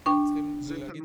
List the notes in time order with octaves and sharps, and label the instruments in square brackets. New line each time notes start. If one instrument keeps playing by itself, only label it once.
[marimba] D4 G5 C#6